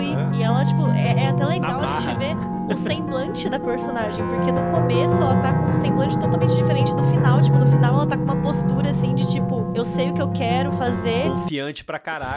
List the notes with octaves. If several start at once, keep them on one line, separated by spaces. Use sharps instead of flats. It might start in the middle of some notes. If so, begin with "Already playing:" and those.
Already playing: F#3 A#3
C#3
C#4
A#3
A#4
A#3
B2
F4
F3
F4
F#2
A#3
A#2
G#3
D#4
F3
A#2
C#4
B3
G#3
F4
A#3
F2
F2
F3
A#1
B2
F4
F#2
F#2
D#3
F1
G#3
F#2
B2
B2
G#3
A#2
C#3
F1
G#3
B3
D#3
F#3
C#2
C#2
A#3
F#3
G#3
B2
F3
A#2
A#2
G#3
F3
G#2
G#3
F3
F#2
F#2
F3
F4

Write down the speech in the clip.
E, é. e ela, tipo, é, é até legal a gente ver o sem semblante da personagem, porque no começo ela tá com um semblante totalmente diferente do final. Tipo, no final ela tá com uma postura assim de tipo, eu sei o que eu quero fazer. Confiante pra caraca.